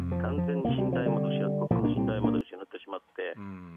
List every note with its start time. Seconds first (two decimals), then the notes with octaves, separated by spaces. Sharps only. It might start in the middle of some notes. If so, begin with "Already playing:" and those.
Already playing: F2 C3
0.12 F3
0.38 F3
0.64 D2 C3 A#3
0.78 G3
0.92 F3
1.06 D3 G3
1.71 C2 A#2 F3 A#3
1.83 A#3 D4
1.97 G3 C4
2.24 A#3 D4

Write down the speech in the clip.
完全に信頼まで国民の信頼まで失ってしまって、